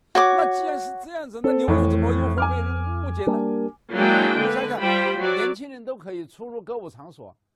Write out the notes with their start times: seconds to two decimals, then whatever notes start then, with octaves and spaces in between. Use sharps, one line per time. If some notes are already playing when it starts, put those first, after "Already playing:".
0.15 F#4 C#5 D6
1.44 C4 A4
1.68 F2 A2 E3
2.38 G#5 D6 F6
3.27 G3 A#3 D4
3.93 F#3 G#3 A#3 D4 E4 G5
4.40 D3 B4
4.79 G3 F4 G4 C5 G5 B5
5.17 F#3 F#4 D5